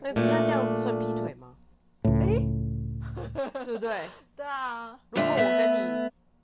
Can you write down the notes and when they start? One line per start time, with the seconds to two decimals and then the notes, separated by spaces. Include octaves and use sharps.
0.16 A#2 A3 D4
2.04 C#2 A2
5.16 F2 A#2 D3 A3 F4
5.37 A3 B3 E5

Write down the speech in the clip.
那那这样子算劈腿吗？哎。对不对？对啊。如果我跟你，